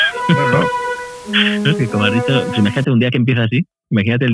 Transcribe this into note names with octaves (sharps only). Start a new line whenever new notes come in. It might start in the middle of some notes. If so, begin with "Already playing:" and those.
B4
G#3
B3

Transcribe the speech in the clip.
No, no. no, es que como has dicho, pues imagínate un día que empieza así, imagínate el